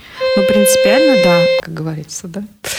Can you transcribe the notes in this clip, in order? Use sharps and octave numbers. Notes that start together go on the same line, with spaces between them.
C5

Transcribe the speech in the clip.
Ну, принципиально, да. Как говорится, да?